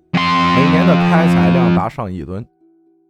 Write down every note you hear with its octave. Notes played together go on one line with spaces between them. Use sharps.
F2 C6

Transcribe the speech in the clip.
每年的开采量达上亿吨。